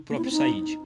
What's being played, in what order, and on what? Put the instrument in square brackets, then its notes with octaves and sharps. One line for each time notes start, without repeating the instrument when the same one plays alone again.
[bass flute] A#3
E4
C4
D#4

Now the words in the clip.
próprio Said.